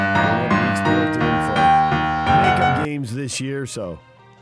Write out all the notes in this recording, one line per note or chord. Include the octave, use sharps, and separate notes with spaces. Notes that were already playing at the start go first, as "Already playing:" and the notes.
Already playing: G2
A1 A#5
G2 C6
D#3 A#5
D#2
D#2 G5
D#2
F#1 G5
F#5
F#5